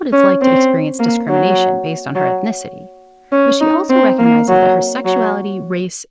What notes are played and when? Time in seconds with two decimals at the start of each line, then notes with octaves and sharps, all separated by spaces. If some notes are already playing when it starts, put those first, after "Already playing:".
0.13 C#4
0.42 C4
0.99 A#3
1.29 F#3
2.15 F#3
3.32 C#4
3.61 D#4
3.89 C4
4.19 A#3
4.48 F#3
5.05 F#3